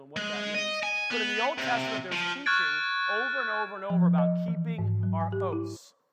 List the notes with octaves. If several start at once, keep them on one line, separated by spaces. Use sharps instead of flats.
G#3
D#5
G#5
B3
C3
F3
C#6 F6 F#6 G#6 A6 D7
F3
D#5
E3
G#2
F#3
G#5
G4
E4